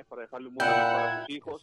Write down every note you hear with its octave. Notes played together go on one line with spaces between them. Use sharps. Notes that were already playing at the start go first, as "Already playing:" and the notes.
A#2 E4 F#5 G5
G#6